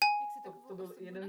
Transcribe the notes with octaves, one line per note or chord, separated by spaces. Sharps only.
G#5